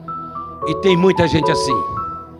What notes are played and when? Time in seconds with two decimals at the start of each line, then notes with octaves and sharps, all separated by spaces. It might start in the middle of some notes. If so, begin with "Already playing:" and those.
0.08 E6
0.35 D6
0.62 F#4 A4 C#5 C#6
0.89 B5
1.16 A5
1.43 F#4 A4 C#5 B5
1.70 C#6
1.97 E6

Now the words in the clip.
e tem muita gente assim,